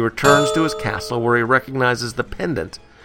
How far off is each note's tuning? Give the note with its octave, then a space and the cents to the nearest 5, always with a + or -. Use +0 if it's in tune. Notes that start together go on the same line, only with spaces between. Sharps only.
A4 -20 D#5 +0 A#5 +0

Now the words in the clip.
returns to his castle where he recognizes the pendant